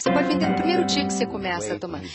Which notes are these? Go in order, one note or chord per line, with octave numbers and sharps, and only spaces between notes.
F#3 C4 C#4 F4 C5
A2 G3 C4 F#5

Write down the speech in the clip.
Você pode vender no primeiro dia que você começa a tomar.